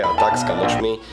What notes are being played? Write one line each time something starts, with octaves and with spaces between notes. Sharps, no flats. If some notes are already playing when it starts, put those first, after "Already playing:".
B5
A5
B1
D5
A#1